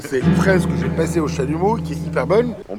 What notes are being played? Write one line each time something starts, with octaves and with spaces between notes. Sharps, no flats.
E2 D3 E3 F3 G3 C#4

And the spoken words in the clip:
c'est une fraise que j'ai passée au chalumeau qui est hyper bonne. On